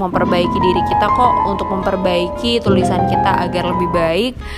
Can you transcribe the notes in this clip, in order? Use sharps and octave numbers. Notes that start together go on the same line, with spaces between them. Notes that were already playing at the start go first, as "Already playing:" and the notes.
E2 C3 D#3 F#3 A3 B5
C6
B5
B5
A#5
G#5
G#5
C6
B5
A5
D#5
D5
E2 B2 G3 C5
F5
G5
G#5
A#5
B5
C6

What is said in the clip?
memperbaiki diri kita kok untuk memperbaiki tulisan kita agar lebih baik.